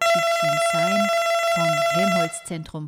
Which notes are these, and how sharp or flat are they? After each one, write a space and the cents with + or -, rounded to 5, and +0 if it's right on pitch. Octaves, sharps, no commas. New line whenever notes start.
E5 +40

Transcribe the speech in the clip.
Cicin-Sein vom Helmholtz-Zentrum